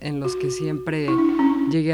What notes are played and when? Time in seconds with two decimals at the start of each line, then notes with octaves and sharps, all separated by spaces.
0.24 F#4
1.08 E4
1.18 D4
1.29 E4
1.39 C#4